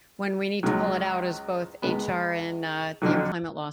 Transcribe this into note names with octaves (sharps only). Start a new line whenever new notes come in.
C#2 C#3 F#3
C#2 C#3 G#3 B3
F2 D3 F#3